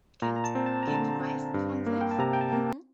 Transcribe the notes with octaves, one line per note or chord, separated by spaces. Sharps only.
A#2 A#5
A#5
A5
C4
A5
A#5
D3 A5
C4
G2
A#3
F5
G5
A5
C3 A#5
G5
A5
A#3